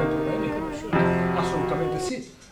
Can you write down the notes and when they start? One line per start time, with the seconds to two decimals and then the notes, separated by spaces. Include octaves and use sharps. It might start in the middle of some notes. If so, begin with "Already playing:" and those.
Already playing: C3 D#3 A#3 D#4
0.92 F2 C3 F3 F#4